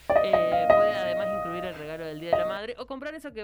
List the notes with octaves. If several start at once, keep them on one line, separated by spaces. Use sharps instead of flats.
D5
D#5
D#5
F5
D#5
D#5